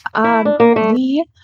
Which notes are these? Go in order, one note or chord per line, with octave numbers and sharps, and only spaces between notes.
E4
D4
A#3
A3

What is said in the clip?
Um we